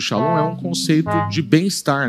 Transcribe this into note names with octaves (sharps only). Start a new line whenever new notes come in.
C3 A3
F#3
C4
E3
G#2 G#3
G3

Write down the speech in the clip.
shalom, é um conceito de bem-estar.